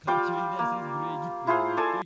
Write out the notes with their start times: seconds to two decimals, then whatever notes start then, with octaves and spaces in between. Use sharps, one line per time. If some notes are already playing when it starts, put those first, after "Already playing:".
0.07 G3 F4 G5 D6
0.59 A#3
1.47 E4 F4 G#4 C5
1.77 A4 D5 G#5 A5